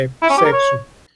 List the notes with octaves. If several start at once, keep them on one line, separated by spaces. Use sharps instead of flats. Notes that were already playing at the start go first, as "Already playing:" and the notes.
E4
C#4
G4
A#4
C#5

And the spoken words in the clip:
sexo.